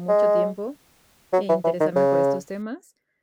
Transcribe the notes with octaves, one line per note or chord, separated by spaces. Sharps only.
G#3
F#3
E3
E3
D#3
C#3